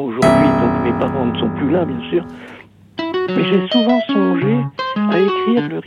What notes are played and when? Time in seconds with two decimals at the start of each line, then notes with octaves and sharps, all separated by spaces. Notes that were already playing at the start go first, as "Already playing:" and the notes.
0.22 E1 C2 G2 E3 F#3 C#4 E5
2.99 E4
3.14 F#4
3.28 F#3
3.71 D#5
3.89 E5
4.09 C#4
4.42 C#3
4.79 C5
4.96 G#3
5.12 G#4
5.28 F#4
5.57 D3